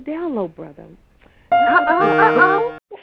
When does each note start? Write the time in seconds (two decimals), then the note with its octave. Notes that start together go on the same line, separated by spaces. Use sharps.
1.52 F5
2.00 D#3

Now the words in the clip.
Down Low Brother. Oh, oh, oh.